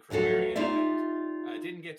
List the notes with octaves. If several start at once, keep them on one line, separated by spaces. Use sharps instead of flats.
D2 F3 F#3 F#4 A4
D#4 F4 G4 D5 E5